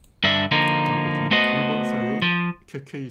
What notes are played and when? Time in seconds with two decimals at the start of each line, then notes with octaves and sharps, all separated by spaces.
0.24 G2 D3 D4 E5
0.51 D3 F3 A#3 D#4
1.31 A3 B3 F#4 C5 D#5
2.22 F3